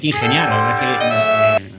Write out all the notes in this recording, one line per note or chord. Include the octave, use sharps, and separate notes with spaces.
G#4
D3 G3 A4
C5
D5
D#5
C#3 F#3 A3 E5